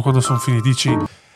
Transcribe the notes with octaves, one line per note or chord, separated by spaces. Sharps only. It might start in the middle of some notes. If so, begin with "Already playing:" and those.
G4
C6 D6 E6
E1 G2 A3 D#4 A#5 C#6